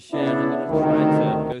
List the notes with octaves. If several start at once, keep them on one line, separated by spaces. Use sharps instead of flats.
C#3 B3 D4 E4
D2 A2 C3 D#3